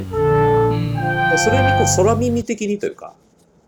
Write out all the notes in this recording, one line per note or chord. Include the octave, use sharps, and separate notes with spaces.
A#1 D3 A4
F3 G5
G1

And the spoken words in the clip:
うん。うん。で、それにこう空耳的にというか、